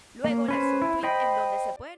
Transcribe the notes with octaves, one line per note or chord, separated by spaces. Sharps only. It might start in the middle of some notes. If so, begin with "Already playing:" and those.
A#3
C#4 B4 C5
E4
C5 D#5 G5 B5